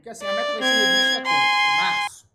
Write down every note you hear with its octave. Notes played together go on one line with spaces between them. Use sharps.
D5
C4 G#6
G#5 C6